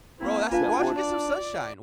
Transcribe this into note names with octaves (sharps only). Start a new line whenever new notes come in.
A#3 C4 E4
D4 F4 B4 F5 G#5
D5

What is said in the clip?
Bro, that's That why don't you order- get some sunshine?